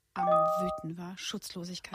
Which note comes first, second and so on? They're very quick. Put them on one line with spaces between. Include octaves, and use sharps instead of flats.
G5 D6 D#5 D#6